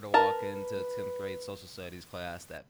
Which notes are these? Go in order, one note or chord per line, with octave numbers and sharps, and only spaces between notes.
A#4 B4 A5